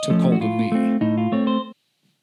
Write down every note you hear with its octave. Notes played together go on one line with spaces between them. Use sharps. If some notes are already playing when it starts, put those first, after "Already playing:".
Already playing: D#5
F3 A3 C#4
F#4
A2 F4
A3 C4
A2 D#4
F4
A3 C4 C#5
C5